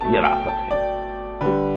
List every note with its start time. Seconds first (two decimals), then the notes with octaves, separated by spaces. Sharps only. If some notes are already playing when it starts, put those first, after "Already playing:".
0.01 B2 A3 A5
0.25 G5
0.48 A5
0.71 D5
1.41 D3 G3 B4